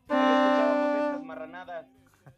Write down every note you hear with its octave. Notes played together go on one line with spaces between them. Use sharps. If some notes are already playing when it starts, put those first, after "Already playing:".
C4 D4